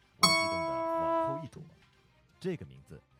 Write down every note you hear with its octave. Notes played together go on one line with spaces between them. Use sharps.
E4 C#6